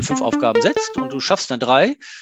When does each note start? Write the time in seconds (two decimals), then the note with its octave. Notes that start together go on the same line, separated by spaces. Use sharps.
0.11 C4
0.33 D4
0.55 A#4
0.77 A4
0.98 C4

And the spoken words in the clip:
du fünf Aufgaben setzt und du schaffst dann drei